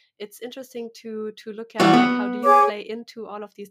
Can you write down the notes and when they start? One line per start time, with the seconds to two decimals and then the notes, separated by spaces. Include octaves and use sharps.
1.80 E3 G3 F#4
1.93 B3
2.44 G#4 C#5 D6